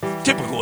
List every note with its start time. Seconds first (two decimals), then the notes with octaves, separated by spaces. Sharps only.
0.03 E3 G3
0.28 E3 G3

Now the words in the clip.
Typical.